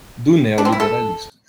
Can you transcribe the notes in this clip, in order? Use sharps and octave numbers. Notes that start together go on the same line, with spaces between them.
D4
C4
E4
A4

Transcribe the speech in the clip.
do neoliberalismo.